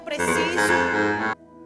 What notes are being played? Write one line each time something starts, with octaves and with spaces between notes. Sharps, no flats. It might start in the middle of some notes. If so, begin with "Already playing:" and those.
F2
E2
F2
G#2
F2
G#2
A2